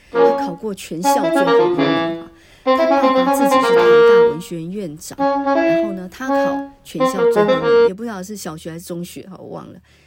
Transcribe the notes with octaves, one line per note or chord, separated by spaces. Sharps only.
F3 A#3 C#4
C#4
E4
C#4
A#3
F3
C#3 E3
C4
E4
C#4
C4
C4
C#4
C#4
C4
A#3
F3 A#3
C#4
C#4
E4
C#4
C4
A#3
G#3
C4
A#3